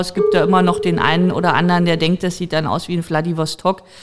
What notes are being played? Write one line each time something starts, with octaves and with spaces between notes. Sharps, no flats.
G#4 A4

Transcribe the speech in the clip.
Es gibt da immer noch den einen oder anderen, der denkt, das sieht dann aus wie ein Vladivostok.